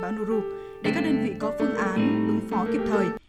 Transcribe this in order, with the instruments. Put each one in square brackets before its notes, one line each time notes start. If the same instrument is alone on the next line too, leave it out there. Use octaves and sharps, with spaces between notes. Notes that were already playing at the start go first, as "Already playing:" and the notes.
Already playing: [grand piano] A4
G4
[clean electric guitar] G2 D3 A3 C4
[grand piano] D4
A3
A#3
A3
[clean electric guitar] A2 G3 C4 D#4
[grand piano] A3
A#3
G4
A4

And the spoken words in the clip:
bão Noru để các đơn vị có phương án ứng phó kịp thời